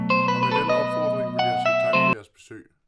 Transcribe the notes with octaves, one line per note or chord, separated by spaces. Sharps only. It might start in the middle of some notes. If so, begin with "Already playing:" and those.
Already playing: B2 F#3 A3
C5
B4
B4
A4
B4
D#5
F#5
E5
C3 F#3 A3 C5